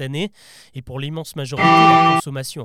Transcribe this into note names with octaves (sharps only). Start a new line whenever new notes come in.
E3 G4